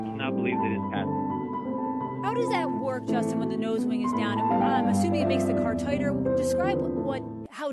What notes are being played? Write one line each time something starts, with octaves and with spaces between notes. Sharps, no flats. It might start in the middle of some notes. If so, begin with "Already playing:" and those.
Already playing: A2 G5
G3 C4
A5
G2 B5
B5
D3 A3 C4
A5
B2 B5
B5
A3 C4
A5
C3 B5
B5
F3 C4
A5
A2
E3 A3 C4
B2
B3
C6
A2 B5
A5
G3 B3 F5
G5
G2 F5
D5
F3 C4 E5
E5
E2 D5
C3 G3
E2 C5
C5
D3 F3 C4
B4
A2 A4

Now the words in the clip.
cannot believe they didn't pass it. How does that work, Justin, when the nose wing is down? I'm- I'm assuming it makes the car tighter. Describe what how